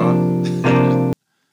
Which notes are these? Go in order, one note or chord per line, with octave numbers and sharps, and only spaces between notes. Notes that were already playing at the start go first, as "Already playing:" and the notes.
Already playing: C3 F3 A#3 D4
C3 F3 A#3 D4